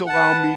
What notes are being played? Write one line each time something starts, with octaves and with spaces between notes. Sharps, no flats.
B4 F#5 A5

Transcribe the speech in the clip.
allow me